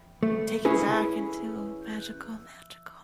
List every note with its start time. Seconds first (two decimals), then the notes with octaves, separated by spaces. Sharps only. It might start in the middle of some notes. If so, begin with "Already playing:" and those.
0.23 A3
0.65 C#4 E4 G#4 B4